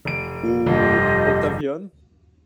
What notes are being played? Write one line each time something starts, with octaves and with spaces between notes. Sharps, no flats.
F1 D7
F1 G2 F4 G4 D#5